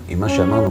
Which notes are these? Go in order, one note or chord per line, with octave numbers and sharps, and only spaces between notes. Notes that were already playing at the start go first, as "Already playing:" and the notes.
C#4